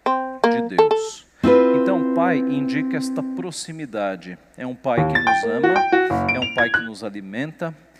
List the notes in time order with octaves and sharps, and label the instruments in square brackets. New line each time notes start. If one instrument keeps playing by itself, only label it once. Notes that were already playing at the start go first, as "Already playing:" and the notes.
[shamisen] C4
A#3
A4
A4
[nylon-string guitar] C4 E4 F4 B4
[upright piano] D#2
A6
G5
A#3
F#4
G5
F#4
F#1
D7
F7
G#6
F#6